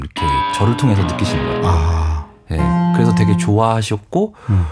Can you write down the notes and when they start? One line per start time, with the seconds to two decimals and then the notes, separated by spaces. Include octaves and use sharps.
0.17 D4 B5
0.96 B1
1.24 B2 G#3
2.58 F3